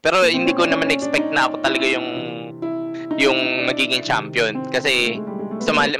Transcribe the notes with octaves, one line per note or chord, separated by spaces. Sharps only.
A#2 A#3
C4
C#4
D4
C#4
C#4
D4
D#4
E4
C3 E3
E4
D#4
E4
D#4
D4
C3 D#3
C4
A3
G#3
G3
G#3
A3
B3
A#3